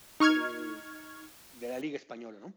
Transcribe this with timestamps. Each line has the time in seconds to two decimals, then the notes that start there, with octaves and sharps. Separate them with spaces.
0.20 D#4 C#6 F6 G#6